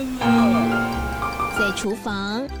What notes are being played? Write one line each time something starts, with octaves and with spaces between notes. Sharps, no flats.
A#2 A#3 G5
D6
D6
F6
D6
D6
F6